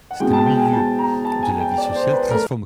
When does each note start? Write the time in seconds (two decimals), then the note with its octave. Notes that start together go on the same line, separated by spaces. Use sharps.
0.11 F#5
0.20 B2 G#3 G5
0.33 A5
0.46 G5
0.59 G#5
0.73 A5
0.99 A#5
1.25 A5
1.43 G#5
1.60 G5
1.78 D5
1.95 C5
2.13 B4
2.30 A3 A#4